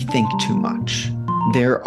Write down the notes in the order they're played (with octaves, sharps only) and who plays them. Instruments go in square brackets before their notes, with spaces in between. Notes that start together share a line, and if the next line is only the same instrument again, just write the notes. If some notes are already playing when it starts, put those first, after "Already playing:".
Already playing: [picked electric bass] C3
[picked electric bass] D4 [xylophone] A5
[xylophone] C6
[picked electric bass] G3 [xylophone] A#5
[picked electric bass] A#3
A#2
A#2
[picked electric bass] F3 [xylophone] C6
[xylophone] A#5